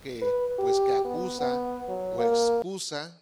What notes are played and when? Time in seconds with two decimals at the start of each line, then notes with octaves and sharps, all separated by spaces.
0.21 B4
0.59 G4
1.05 B3
1.41 B3
1.88 F#3
2.19 A#3